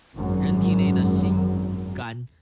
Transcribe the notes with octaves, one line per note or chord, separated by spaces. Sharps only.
G#1 F#2